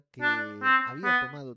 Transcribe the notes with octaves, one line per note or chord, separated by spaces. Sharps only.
D4
C4
B3